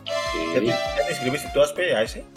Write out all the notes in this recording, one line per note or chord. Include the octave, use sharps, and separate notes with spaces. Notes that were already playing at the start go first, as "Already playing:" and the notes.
D5 E5 C6
D5 E5 G5
F5